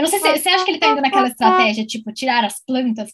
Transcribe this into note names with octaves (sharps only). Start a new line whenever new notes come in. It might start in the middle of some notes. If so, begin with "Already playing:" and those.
D#4
F#4
A4
G4
F#4